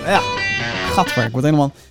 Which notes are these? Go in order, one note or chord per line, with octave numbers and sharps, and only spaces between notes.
B4
G4
A#2
F#2
B4
D4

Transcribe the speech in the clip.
Ja. Gadver, ik word helemaal...